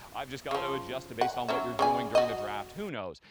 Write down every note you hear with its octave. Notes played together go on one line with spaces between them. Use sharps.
C#3 F3
F#5
F#3 C#4 E5
C#3 D5 G#5
F#4 D#5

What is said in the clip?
I've just got to adjust based on what you're doing during the draft. Who knows?